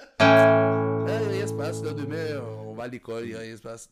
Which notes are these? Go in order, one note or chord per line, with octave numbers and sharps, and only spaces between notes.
A2 E3 C#4 G5 G#5